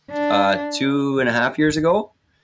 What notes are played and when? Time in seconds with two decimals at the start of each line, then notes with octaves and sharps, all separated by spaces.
0.11 D4